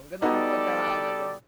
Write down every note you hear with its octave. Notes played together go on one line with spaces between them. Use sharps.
G3 B3 D#4 F#4 A4 D5